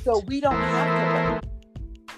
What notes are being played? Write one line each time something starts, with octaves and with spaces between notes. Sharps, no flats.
E3 A3 B3 E4 A#4 C5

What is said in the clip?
So we don't have to mm.